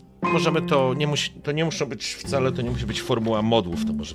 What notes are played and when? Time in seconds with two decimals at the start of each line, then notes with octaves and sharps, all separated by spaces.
0.22 F3 C6 D#7
2.24 G1 F3
2.67 C2
2.89 F4
3.36 F3 B3
3.72 A3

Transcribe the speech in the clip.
Możemy to, nie musi, to nie muszą być wcale, to nie musi być formuła modłów, to może